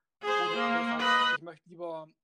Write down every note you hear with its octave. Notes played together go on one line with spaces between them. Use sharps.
G#4 C5
A#3
B4 D#5